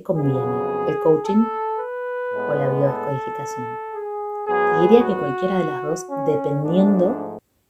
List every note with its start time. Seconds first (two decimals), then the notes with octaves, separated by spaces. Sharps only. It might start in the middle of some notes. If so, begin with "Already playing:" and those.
0.16 F2 C#3 F#3 B3 G#4
1.24 A4
1.78 B4
2.32 A2 G#3 B3
2.86 A4
3.93 G#4
4.47 G#2 F#3 B3 G#4
5.01 F#4
6.09 C#4
6.62 G#2 F3 A3 D4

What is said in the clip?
conviene? ¿El coaching o la biodescodificación? Te diría que cualquiera de las dos, dependiendo